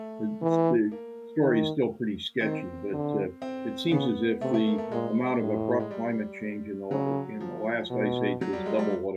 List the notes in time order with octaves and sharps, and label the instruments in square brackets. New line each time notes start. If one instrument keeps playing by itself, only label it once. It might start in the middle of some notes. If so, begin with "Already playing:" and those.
Already playing: [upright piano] A3
[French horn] E3
[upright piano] A#3
[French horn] D#3
[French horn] D#3 [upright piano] C4
[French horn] D3
[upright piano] C4
[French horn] C#3 [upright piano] B3
[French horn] C3 [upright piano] A3
[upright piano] A3
A#3
A3
[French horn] A#2 [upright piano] G#3
[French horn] A2
[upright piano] G#3
G3
[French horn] C#3 [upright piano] F#3
[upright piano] F3
[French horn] B2
[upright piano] F#3
G3
G#3
G3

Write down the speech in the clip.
the, story is still pretty sketchy, but uh, it seems as if the amount of abrupt climate change in the in the last ice age was double what